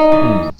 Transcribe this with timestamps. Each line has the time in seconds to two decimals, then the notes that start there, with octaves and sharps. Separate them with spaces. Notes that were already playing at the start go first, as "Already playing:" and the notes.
Already playing: D#4
0.12 E3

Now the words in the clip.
อืม